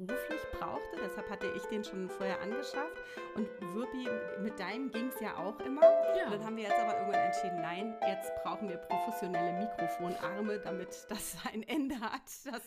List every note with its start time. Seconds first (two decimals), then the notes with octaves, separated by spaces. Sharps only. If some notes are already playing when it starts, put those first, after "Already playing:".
0.09 F4 B4 D5
0.31 A4 C5
0.53 F4
0.75 A4
0.97 F4 B4
1.19 A4
1.41 F4 B4
1.63 A4
1.86 E4
2.07 G4 B4
2.21 B4
2.29 E4 C5
2.51 G4 B4
2.74 F4 B4
2.96 B4
3.17 F4 C5
3.39 B4
3.62 F4
3.83 A4
4.05 F4 B4 D5
4.28 A4
4.50 D4
4.71 A4
4.94 D4 C5
5.16 A4
5.38 D4
5.59 G4 B4
5.82 D4 C5 E5
6.03 G4 B4
6.26 F4
6.47 A4
6.69 F4 D5 F5
6.92 A4
7.13 E4 D5 F5
7.36 A4
7.58 E4
7.80 A4
8.02 E4 E5 G5
8.23 B4
8.46 E4
8.68 B4
8.90 F4 F5 A5
9.12 B4
9.34 F4 D5 F5
9.57 B4
9.78 E4 D5 F5
10.00 B4
10.21 E4 C5
10.45 B4
10.66 E4 B4
10.88 B4
11.10 E4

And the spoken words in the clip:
beruflich brauchte. Deshalb hatte ich den schon vorher angeschafft. Und Wirpi, mit deinem ging es ja auch immer. Ja. Und dann haben wir jetzt aber irgendwann entschieden, nein, jetzt brauchen wir professionelle Mikrofonarme, damit das ein Ende hat, dass